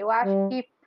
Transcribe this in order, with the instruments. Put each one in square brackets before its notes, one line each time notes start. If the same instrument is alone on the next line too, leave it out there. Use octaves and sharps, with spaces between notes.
[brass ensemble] G3